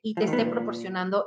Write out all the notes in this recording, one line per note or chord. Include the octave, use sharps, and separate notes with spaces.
F3
G3
D#3
B3
A#2